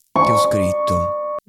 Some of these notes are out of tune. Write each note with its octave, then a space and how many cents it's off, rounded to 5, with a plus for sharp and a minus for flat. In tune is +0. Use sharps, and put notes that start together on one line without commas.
D5 +30 C#6 +0